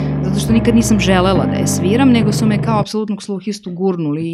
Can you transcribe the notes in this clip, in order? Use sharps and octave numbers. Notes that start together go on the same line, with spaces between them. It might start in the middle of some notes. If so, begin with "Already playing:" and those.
Already playing: D2 D3 G3 C4
C2 A#2 G#3
G2 D3 G3 C4
D2 C3 D#3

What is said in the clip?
zato što nikad nisam želela da je sviram, nego su me kao apsolutnog sluhistu gurnuli